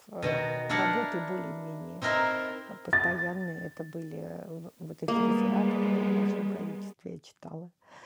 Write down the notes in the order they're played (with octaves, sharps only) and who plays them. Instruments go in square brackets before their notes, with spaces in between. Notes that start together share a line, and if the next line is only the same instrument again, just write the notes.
[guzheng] B2 D#3 F#4
D4 E4 A#4 F#5 A5
C4 D#4 E4 A#4 C5 E5
[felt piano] A6
[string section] G3 G#3 B3 [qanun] A#3